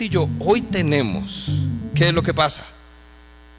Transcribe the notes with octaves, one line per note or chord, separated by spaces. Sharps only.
G2 D3 C4
A#3
A#3
C4
A3
G3
A2
G3
G2 D3 D4
C4
A#3
A3
D3
D#3
F2 C3 G3